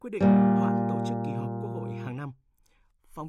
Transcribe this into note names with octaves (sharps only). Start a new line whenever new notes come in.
A#2 G3